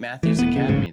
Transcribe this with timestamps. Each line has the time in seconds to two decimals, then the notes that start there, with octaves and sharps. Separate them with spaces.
0.23 E3 A3
0.37 D#1 B3
0.56 C#3
0.68 A1 G#2 C#3